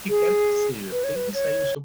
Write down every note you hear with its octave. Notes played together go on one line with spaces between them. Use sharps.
G#4
B4
C#5
B4
C#5